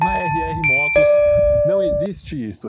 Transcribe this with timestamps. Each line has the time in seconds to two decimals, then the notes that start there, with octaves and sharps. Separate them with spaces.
0.02 A5
0.64 D7
0.96 D5